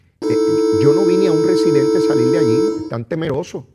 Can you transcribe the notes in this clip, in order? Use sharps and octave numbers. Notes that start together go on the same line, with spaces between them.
D#4 E4 A4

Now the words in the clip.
eh, yo no vi ni a un residente salir de allí, están temerosos.